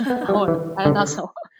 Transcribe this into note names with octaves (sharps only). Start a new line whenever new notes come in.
B3
G3
E3
D3